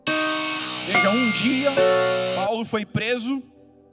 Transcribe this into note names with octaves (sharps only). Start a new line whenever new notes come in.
C3 D#4 F#4
B1
F5 D6
F#4 A4 C#5